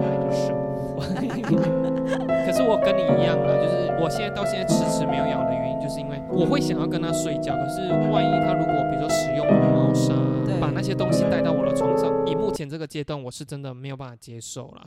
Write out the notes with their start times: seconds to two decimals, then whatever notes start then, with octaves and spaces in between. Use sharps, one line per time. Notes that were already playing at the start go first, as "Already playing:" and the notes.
Already playing: C#3 F#3 A3 C4 D5
0.29 D5
1.49 E3 A3 C4
2.29 E5
2.56 D#5
2.82 C#5
3.08 C#3 F#3 A#3 D5
3.44 D5
3.49 D#5
3.89 F5
4.15 F5
4.42 E5
4.69 E3 A3 C4 D#5
5.09 F5
5.19 E5
5.29 D#5
5.40 E5
6.29 D#3 F#3 B3
7.09 E5
7.50 F5
7.89 D#3 G#3 B3 E5
8.16 F5
8.33 F5
8.43 E5
8.69 F5
9.09 E5
9.43 D5
9.49 C3 D#3 G3 B3 D#5
11.00 D#5
11.09 E3 G#3 C4 D5
11.36 D5
11.63 C#5
11.81 A4
11.90 G#4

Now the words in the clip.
爱的生物，可是我跟你一样呢，就是我现在到现在迟迟没有养的原因，就是因为我会想要跟它睡觉。可是万一它如果比如说使用完猫砂，把那些东西带到我的床上，以目前这个阶段，我是真的没有办法接受了。